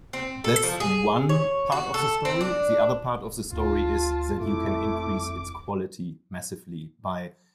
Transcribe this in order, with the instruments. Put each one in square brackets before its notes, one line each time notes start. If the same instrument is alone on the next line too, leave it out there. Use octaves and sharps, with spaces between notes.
[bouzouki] C4
A4
F3
G#4
C#5
F#4
A4
C4
D4
[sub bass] D2 [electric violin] F4 A5
[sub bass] F2 [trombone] A3 [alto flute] E4 [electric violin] D6